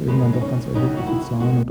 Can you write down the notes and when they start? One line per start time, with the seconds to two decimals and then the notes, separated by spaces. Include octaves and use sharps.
0.08 F#2 C#3 G#3 B3
0.33 D#4
0.41 C#4
0.74 D#2 C#3 F#3 D#4
0.97 F#4
1.07 E4
1.40 D#3 G#3 F#4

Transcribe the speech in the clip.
eben dann doch ganz erhebliche Zahlen und